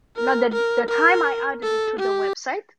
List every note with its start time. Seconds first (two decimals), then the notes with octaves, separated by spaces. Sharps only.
0.16 A#4
0.52 A#4
0.89 A#4
1.63 A4
1.99 G4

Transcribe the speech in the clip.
now the the time I added it to the website,